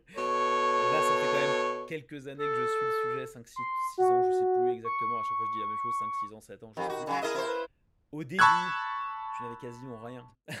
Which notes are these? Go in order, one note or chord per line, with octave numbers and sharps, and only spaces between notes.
B2 A4 C#5
A4
C6
F#4
C#6
F2 D#3 G4
F#4
C#3 F#3 G#5
E4 G#4 A#4 D#5
C3 E4 C5
B4
A5 B5 C#6 E6 F#6 G#6